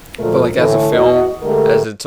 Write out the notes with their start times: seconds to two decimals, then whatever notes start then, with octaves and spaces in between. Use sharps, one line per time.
0.19 D2 A#2 F3 G#3 A3 A#4
0.57 A2 D3 E3
0.94 E2 F#4 D#5
1.43 D3 G#3 A3 G4 A#4